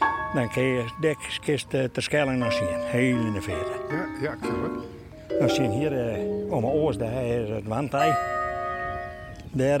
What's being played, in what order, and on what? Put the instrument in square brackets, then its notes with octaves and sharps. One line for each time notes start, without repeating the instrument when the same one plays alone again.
[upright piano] A5 C#6 G#6
[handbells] A6
B3 D5 C6
D#4 C#6 G#6
F#4 G4 D#5 E5
C#4 D#4 A6 C#7
A3 B3 D4 F4 F#4 A#4
[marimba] E4 F#4 G4 B4 C#5 D5
D4 F#5 G5 F6
G3 G#4 D#5
D2 G#2 D4
[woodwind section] F#4 C#5 D#5 [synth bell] F5 D#6 B6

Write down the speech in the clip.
Dan kun je dekkist uh, ter Schelling nog zien. Heel in de verte. Ja, ja, ik. Dan zie je hier uh, om mijn oors, daar is het wandtij. Daar.